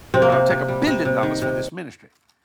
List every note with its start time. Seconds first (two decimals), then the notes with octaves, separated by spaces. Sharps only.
0.14 C3 C4
0.22 A#3
0.30 C3 C4
0.50 C3
0.68 G3
0.87 C3
1.05 C3
1.23 D#3
1.42 C3